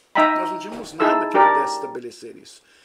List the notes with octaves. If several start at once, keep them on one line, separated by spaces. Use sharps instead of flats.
D#4 D#5 E5 G5 A#5 B5
D#4 E4 G#4 A4 E6
D4 G4 A#4 D5